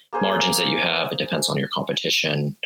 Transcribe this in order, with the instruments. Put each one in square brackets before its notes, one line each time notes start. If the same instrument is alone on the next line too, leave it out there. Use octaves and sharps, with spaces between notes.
[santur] A#3 G#4 C5 G#5